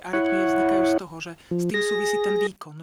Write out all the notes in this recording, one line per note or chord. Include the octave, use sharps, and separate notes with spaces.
E4 C#5 F#5
F3
G#4 A#6